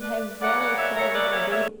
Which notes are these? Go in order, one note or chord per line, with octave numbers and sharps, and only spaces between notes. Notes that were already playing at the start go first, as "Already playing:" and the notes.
Already playing: B4 D5
C#3 F#3 A#3 D5 F#5
D5 F#5
C#5 E5
A#4 C#5
B4 D5
C#5 E5
C#5 E5